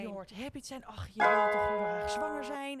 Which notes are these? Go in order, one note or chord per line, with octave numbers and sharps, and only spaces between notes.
G#3 B4 F5 G#5